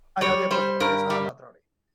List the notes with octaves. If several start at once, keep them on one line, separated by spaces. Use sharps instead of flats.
G3 C#5
G3 C5
G2 A#4
G3